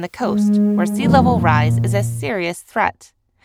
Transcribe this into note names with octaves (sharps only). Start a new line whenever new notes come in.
G#3
F2 C3 E3 F#3 A#3
A#2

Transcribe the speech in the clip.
the coast, where sea level rise is a serious threat.